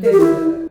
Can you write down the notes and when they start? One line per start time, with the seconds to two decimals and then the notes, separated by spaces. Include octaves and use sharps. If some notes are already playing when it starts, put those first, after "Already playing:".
0.04 A#4
0.12 G4
0.20 E4